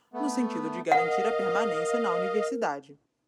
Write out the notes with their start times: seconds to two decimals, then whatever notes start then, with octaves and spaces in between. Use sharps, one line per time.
0.14 A3 B3
0.92 A#4 D#5 F5 F#5